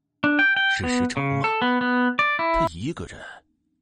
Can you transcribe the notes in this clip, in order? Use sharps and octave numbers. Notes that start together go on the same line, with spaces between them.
D4
G5
G5
B3
C#3
A4
B3
B3
D5
E4